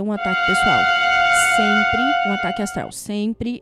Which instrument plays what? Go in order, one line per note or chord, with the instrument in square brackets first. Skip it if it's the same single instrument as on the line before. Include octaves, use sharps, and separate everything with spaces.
[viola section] F5 F#5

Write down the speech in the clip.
um ataque pessoal. Sempre um ataque astral. Sempre